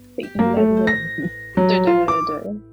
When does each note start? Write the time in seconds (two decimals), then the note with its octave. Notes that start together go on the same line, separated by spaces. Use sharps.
0.39 A#3
0.57 A3
0.87 A#6
1.57 F#3
1.87 F4
2.08 D6